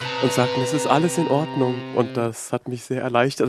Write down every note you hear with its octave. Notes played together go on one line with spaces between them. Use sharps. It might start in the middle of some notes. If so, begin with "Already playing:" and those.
C3 B4 A5 A#5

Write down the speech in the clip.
und sagten, es ist alles in Ordnung. Und das hat mich sehr erleichtert.